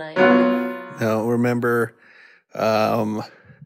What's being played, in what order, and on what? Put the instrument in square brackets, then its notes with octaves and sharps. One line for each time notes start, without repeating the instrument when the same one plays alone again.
[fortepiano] F#3 B3 F4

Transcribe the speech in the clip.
I mean, No, remember, um,